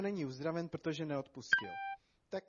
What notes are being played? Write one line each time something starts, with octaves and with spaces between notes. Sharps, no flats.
G6
B5
G5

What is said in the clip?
není uzdraven, protože neodpustil. Tak